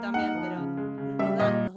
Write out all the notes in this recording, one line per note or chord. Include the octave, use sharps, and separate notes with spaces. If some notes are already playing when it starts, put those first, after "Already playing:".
Already playing: A#3
D#4 F#5
F3
C#3
G#3
C#3
G3 E5
A#2 D#5